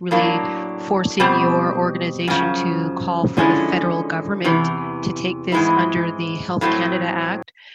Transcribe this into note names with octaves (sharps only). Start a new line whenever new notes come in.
A2 F#3 A#3 D4
B2 G3 C4
F#2 C#3 F3
D3 F3 G#3 C#4 E4
E2 C3 E3
G#2 E3 G#3 C4 E4
A2 F#3 A3 C4